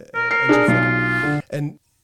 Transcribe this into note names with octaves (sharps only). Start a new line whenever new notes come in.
A#4
A#4 C7
D4 G#4
B1 F4
D3